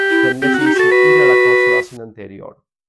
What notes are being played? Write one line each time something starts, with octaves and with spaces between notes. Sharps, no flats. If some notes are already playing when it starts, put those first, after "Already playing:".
Already playing: G4
E4
C4 G4
D#4 F#4
G4
F#4 A4
B4